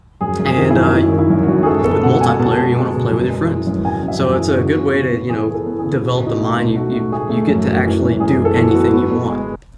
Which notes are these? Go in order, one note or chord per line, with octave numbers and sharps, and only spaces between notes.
F#2 G#4
F#2
G#4
D#3
E4
F#2
F#2 E4
D#3
E4
F#2
F#2 F#4
G#4
G#3 A4
B3 A4
B2 F#5
G#3 G#5
B2 A5
B3
G#3
B2
F#2
G#3
E3
F#2
F#2 G#5
F#2 E5
F#2
G#4
E3
C#3 F#4
B3
C#3
B3
E3 G#4
E3
A4
B3
G#4
C#3
B2 F#4
B2
D#4
A3
B2
A3 F#4
A3
A3 G#4
A3
F#2
F#2
E3
F#2
F#2 G#4
E3
A4
E3
F#4
B3
B3
B3
G#3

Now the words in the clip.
and uh, with multiplayer, you want to play with your friends. So it's a good way to you know develop the mind. You you you get to actually do anything you want.